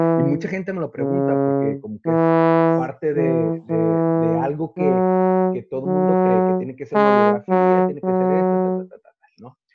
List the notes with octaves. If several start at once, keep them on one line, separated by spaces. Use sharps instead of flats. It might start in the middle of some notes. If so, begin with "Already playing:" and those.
Already playing: E3
C#3
E3
E3
E3
F#3
F#3
G#3
F#3
F#3